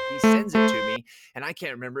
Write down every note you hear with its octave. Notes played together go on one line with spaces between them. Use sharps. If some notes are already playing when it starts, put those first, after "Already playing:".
Already playing: C5
A3
A3 C5